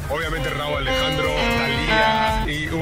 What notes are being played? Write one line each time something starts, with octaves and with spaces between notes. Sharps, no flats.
C4
C4
A#3
A3